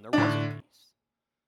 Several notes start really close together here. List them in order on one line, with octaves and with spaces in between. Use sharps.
D4 A2 D3